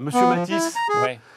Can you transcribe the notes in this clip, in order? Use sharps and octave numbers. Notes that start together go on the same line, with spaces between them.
B3
F3
E4
A#5
G#4